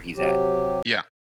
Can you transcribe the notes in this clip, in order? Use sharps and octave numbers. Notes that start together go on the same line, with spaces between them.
C3 F#3 G4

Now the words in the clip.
he's at Yeah.